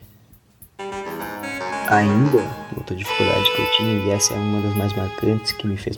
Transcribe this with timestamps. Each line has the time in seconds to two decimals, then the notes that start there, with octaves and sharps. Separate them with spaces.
0.79 G3
0.92 G3
1.05 E2
1.19 G#2
1.43 C#4
1.60 F#2
1.72 G#3
1.91 C#3
2.09 D#3
2.25 D#2
2.37 G#3
3.04 A4 B4
4.11 G#4